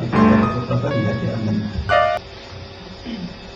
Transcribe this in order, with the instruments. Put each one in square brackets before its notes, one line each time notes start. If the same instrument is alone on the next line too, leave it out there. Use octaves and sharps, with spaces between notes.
[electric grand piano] G1 D2 G3 A3 C6
D#6
C#5
D5 D#5 F5 D6 F#6